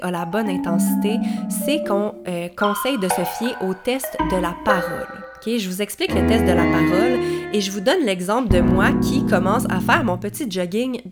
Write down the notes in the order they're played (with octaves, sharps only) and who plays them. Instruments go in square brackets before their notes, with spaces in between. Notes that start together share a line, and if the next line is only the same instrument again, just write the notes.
[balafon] G#5
A5
C#4
G3
C4
A3
F#3
D5
F4
[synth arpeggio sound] B5 C6 D#6 F6
B4 D5 F5 F#5 G#5 A#5
B5 F#6
D#5
A1 D#4 B5 B6
C5 G5 D6 E6 F#6 A#6
[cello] E2
D#3
F4
[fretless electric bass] A#1 G#2 B2